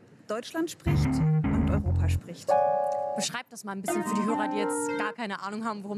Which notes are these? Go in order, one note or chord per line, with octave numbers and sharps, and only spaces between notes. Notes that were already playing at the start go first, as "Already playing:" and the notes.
D#1 D2 G2 D3
D2 G3 C4
D#3
G1 D#2 G#3 C#4
F1
C#5 D5 F#5 G#5
D#4 F4 F5
G3 A#3 C6
C4 D4 A5
A#4
C5